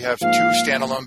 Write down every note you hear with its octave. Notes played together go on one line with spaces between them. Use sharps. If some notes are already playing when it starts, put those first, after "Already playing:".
G#2 F3 A#3 F5